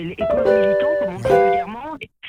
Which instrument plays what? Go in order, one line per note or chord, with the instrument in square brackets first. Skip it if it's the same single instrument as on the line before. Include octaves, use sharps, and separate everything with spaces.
[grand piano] E5
D5
C5
[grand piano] G4 B4 [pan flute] D5
[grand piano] C5
[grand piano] G4 B4 [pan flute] F5